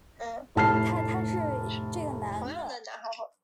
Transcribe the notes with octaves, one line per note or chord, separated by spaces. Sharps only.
F1 A2 A5 F6 C7